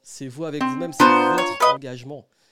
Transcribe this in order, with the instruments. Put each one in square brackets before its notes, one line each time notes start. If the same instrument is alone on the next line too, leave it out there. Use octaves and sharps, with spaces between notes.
[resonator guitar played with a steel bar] C4
[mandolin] B3 C5 [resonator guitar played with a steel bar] D4 F4 A#5
[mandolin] C#5
B4 D#5